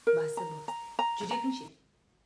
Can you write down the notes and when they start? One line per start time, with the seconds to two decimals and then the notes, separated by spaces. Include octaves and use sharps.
0.07 A#4
0.37 A#5
0.68 A#5
0.99 A#5
1.31 A#5